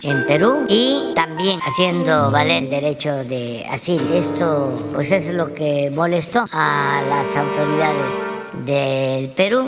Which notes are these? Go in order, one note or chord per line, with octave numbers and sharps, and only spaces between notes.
E4 G4 A#4 G6
A#5
C6
C6
C4
A2
C4
G#2 D3 E3 A#3 D#4 G#4
G3 A3 A#4